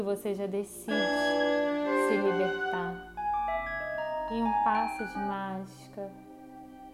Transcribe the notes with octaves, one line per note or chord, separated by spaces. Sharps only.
E3 D4 G#6
G4 C5
F#5
G#5
D6
E5
G#6
D#5
A#5
A#5
G#5
G5
F#6
C#4